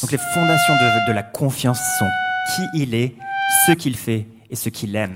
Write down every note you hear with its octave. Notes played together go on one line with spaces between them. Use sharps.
F5
F#5
G5